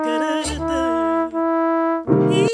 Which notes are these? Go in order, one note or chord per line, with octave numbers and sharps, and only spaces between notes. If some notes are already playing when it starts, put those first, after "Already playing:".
Already playing: D#4
E4
E4
C3 D#3 G3 A#3